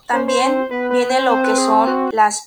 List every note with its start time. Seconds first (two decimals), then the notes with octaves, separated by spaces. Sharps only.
0.13 C#4 C5
0.28 C5
0.43 C4
0.71 B3 B4
0.91 B4
1.10 C5
1.29 C4 C5
1.44 B4
1.58 G#4
1.87 F#4